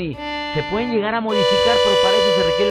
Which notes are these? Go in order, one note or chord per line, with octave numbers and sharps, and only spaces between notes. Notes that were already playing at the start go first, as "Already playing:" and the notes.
D4
B4 D5